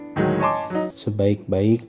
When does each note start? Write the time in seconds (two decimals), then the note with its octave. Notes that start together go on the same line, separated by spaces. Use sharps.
0.16 D2 A2 D#3 F#3 G#3
0.40 C#5 D#5 G#5 A5 C6 D6
0.70 F#3 D#4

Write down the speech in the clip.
Sebaik-baik